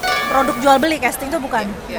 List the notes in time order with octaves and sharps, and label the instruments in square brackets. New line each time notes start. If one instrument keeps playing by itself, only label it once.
[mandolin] F#5
D5
C#5
D6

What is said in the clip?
produk jual beli casting itu bukan Iya.